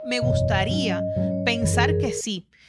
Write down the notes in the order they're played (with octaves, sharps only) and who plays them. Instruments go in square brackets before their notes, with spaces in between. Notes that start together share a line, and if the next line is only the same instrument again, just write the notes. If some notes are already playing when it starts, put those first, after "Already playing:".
Already playing: [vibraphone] D#5
[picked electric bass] F#1 E2 B2 [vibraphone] C#5
[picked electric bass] G#2 F#3 C#4 [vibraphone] D#5
[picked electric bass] G#2 F#3 C#4 [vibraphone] C#5
[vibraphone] C#5
C#5
[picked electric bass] G#1 F#2 E3 [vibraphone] A#4
[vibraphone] G#4
A#4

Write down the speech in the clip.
Me gustaría pensar que sí,